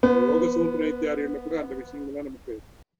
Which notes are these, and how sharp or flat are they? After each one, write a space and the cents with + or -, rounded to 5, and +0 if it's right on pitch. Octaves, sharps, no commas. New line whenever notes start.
B3 -15 B4 +40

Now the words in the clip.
இந்த யோக சூத்திர இத்தியாரிகள்ல கூட அந்த விஷயங்கள்லாம் நமக்கு